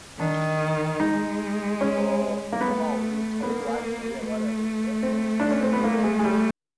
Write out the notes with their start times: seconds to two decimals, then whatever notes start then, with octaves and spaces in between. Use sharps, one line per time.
0.19 D#3 D4
0.99 G#3 D#4
1.81 C#4
2.53 A#3
2.61 A3 B3
3.41 A#3 B3
4.23 A3
5.03 C4
5.40 D4
5.51 C#4
5.62 C4
5.73 B3
5.84 A#3
6.04 G#3
6.19 G#3
6.24 G3